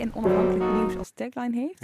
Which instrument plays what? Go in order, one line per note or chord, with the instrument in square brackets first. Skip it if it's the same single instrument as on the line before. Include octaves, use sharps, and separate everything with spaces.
[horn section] F#2 D3 G3 C4 [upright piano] F#3
[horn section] A#3 D#4 F#4 A4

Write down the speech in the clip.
en onafhankelijk nieuws als tagline heeft.